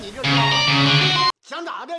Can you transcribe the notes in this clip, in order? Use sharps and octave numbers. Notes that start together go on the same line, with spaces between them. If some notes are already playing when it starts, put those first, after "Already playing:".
C#3
A#5
D5
C#3
D3
F#4
C6